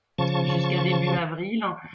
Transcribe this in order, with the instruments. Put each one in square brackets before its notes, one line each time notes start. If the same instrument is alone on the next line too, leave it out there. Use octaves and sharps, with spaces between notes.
[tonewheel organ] C#3 F3 A5 C#6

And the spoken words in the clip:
jusqu'à début avril.